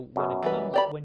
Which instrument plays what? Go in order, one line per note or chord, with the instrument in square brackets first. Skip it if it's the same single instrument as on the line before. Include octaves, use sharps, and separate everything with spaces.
[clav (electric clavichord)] F#2 B2
[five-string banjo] E3 G3 B4
G4 D5 B5